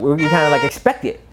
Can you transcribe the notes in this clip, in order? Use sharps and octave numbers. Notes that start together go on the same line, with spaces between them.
A#4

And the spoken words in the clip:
we, we kind of like expect it.